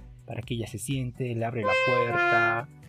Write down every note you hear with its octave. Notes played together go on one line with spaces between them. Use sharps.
C5
F4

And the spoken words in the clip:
para que ella se siente, le abre la puerta.